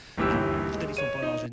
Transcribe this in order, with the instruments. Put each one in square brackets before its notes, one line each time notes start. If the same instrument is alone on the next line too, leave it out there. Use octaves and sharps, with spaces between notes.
[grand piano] G1 D#2 E3 G4 E6
G#3
C#5 D#7
D#4